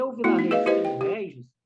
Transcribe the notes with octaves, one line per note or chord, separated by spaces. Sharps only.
A3 B3 E4 F#4
D#4
G#4 B4 D#5 F5
E4 G4 B4 C5 D#5
G5
G4